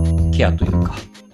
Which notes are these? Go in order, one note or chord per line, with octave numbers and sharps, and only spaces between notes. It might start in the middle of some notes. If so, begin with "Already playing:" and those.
Already playing: E2
F2
F#2
F2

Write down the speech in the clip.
ケアというか、